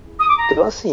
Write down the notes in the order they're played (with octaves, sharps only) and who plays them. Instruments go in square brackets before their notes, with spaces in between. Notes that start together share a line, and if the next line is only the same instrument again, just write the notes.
[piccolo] D#6
D6
A#5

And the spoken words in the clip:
Então assim.